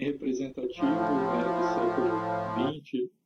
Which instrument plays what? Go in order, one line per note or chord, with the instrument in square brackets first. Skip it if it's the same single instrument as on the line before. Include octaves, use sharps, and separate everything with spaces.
[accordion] A2 F3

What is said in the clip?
representativo né, do século XX,